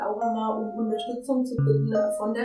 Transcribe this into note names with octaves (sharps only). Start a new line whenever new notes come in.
F5
C#3
D#5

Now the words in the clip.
auch mal, um Unterstützung zu bitten von der